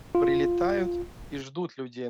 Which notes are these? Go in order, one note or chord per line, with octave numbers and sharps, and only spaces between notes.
F4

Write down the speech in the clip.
прилетают и ждут людей.